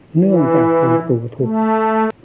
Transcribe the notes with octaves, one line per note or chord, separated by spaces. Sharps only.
E3
A3